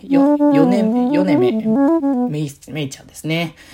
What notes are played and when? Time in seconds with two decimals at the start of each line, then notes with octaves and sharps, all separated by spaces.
0.09 C#4
0.26 D4
0.39 D4
0.51 C#4
0.64 B3
0.76 A3
0.92 B3
1.09 D4
1.26 D4
1.38 F#4
1.50 A3
1.63 A3
1.76 C#4
1.88 E4
2.01 C#4
2.13 B3